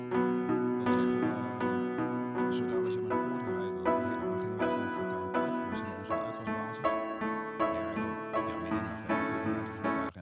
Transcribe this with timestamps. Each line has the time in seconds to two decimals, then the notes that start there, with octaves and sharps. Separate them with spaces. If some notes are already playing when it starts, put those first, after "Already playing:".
Already playing: B2
0.11 F#3 B3
0.49 B2
0.86 F#3 B3
1.22 B2
1.60 F#3 B3
1.98 B2
2.35 F#3 B3
2.72 F#3
3.10 B3 E4 B4 E5
3.47 F#3
3.85 B3 E4 B4 E5
4.22 F#3
4.59 B3 E4 B4 E5
4.97 F#3
5.34 B3 E4 B4 E5
5.72 A3
6.09 E4 C#5 E5
6.47 A3
6.84 E4 C#5 E5
7.21 A3
7.60 E4 C#5 E5
7.96 A3
8.33 E4 C#5 E5
8.71 A2
9.09 A3 C#4 E4 A4
9.46 A2
9.84 A3 C#4 E4 A4